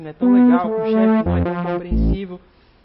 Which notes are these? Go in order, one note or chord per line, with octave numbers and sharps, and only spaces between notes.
B3
A3
F2
F3
A1